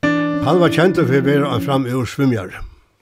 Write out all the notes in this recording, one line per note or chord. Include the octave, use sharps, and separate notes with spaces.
E3 D4
C#4
E4
F3
C#4
C#4